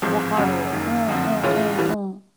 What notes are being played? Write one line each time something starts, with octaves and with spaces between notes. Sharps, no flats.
A1 G#2 F3 G#3 C4
F#1 F#2 C#3 F#3 B3
F#1 F#2 D#3
F#1 F2 D3 F3
A2 E3 G#3 C#4 F4
E3 G3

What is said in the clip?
わかる。うんうんうんうん。